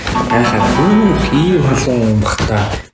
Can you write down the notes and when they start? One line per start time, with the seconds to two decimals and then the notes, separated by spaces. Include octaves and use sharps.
0.15 B2 A5 C#6
0.30 B2 A5 C#6
0.44 C#2 C#6 E6
0.59 B2 A5 C#6
0.75 F#3 G5 B5
0.90 F#3
1.05 C#2
1.21 C#2
1.34 D2
1.50 G3
1.65 C#3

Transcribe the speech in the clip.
гайхаад үү ийм халуун бах та